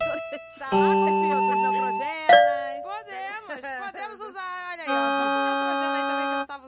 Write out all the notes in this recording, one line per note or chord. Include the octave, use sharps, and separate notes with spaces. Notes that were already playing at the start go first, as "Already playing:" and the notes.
E5
G3 A5
D5 F5
C#4 D#6 G6